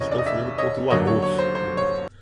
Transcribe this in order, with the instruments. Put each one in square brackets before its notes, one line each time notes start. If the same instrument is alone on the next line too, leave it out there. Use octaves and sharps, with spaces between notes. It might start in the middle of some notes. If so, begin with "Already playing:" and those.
Already playing: [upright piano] F1 D#2 C#3 E3 C#5 D#5
D5
D#5
D5 E5
C#5 D#5
D#2 D3 F#3 A#3 C#5 D#5
C#5
C#5
C5
C5
C#5